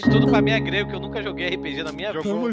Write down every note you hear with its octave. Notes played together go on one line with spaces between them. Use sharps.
C#2 C#3 A#6